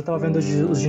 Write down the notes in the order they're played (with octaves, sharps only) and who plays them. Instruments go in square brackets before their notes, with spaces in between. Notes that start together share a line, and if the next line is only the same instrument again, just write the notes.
[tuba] G2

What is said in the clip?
estava vendo os de